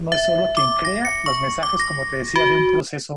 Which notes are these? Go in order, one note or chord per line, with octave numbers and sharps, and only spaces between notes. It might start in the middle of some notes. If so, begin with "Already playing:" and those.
E5
D6
A#6
C#7
C#6
D6
A#6
F#4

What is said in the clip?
no es solo quien crea los mensajes, como te decía, de un proceso,